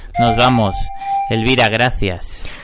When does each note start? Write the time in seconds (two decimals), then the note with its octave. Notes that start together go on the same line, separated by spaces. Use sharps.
0.15 F5
0.25 G5
1.00 G5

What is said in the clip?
nos vamos. Elvira, gracias.